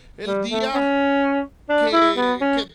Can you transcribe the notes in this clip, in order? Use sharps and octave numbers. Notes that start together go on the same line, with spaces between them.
G3
A3
C#4
D4
E4
B3
C#4